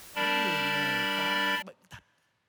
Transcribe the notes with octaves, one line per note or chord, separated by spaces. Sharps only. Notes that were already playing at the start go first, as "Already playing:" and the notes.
G3 D4 A#4 D5 A5 B5